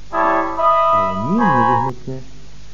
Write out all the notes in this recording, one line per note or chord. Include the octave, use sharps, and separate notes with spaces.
G3 E4 C#5 A5 D#6
D#5 E5 B5 D#6
C5 G#5 A#5 B5 C#6